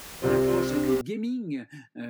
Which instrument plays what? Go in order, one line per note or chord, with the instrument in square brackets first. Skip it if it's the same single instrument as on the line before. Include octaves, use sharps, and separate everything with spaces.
[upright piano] C2 C3 G3 C4 [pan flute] F4
[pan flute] F4
D4
G4